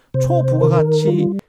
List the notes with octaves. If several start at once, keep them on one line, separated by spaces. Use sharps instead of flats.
C3 C5
D#3 A#4
G3 F4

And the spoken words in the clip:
초부가가치